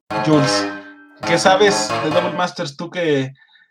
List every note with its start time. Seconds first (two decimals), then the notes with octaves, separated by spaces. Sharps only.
0.10 G#2
0.33 G2
1.23 G#2
1.44 G2
1.68 G#2
1.90 A2
2.11 A#2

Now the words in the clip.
Jules, ¿qué sabes de Double Masters tú que